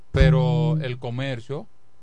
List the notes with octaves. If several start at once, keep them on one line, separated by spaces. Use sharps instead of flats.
D#3